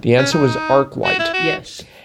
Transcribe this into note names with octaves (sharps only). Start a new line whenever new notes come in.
C#4
D#4
F#4
E4
F#4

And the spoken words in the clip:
The answer was arc light. Yes.